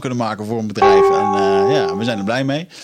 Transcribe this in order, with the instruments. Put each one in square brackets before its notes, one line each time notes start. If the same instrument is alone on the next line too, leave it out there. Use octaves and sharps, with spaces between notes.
[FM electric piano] G4 G5 G#5 C#6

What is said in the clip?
kunnen maken voor een bedrijf. En ja, we zijn er blij mee.